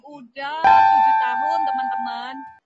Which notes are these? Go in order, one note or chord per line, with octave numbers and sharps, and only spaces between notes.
G5 A5